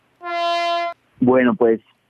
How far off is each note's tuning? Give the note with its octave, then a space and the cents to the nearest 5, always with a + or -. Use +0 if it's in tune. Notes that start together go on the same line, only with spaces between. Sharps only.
F4 -35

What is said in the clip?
Bueno, pues